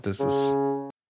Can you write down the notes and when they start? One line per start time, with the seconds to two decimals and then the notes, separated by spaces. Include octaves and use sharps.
0.20 C#3